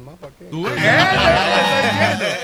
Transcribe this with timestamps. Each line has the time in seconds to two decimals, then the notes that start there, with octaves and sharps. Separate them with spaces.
0.77 B2 D#3 D5
1.13 D2 G3 B3 D4 F#6
1.47 B4 G#5 A#6
1.83 G#2